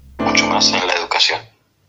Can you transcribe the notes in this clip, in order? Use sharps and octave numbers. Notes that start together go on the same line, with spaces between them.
A2 E3 A3 C4 D4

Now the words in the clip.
mucho más en la educación.